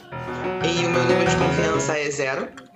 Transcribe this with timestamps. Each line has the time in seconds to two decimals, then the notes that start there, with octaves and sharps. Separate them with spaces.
0.12 E1
0.27 B2
0.44 F#3
0.61 E2
0.76 E1
0.93 B2
1.09 F#3
1.26 E2
1.41 C#3
1.57 G#3
1.74 C#3